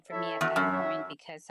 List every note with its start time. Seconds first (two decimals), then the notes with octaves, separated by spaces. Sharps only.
0.12 E4 A4 C#5 E5
0.41 E2 F#4 A4 E5
0.56 F#2
0.71 F#4 C#5 E5